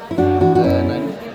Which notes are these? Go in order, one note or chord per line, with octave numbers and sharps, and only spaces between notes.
E4
F#2 D4 F#4
E3 D4 F#4
F#4
F#2 C#4 E4
D3